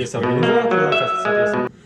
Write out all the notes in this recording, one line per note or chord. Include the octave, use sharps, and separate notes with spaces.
B2
A#3
F#3
E5
G#3
B2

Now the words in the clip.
есть организаторы, да, соответственно.